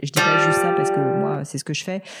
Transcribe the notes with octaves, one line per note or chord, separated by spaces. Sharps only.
F3 G3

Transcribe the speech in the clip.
Je dis pas juste ça parce que moi c'est ce que je fais,